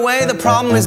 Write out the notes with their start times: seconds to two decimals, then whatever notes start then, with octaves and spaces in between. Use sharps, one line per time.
0.20 E3
0.45 G#2
0.70 A2